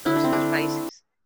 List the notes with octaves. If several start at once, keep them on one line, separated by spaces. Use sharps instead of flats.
D3 E4
D4
C4
D4
A3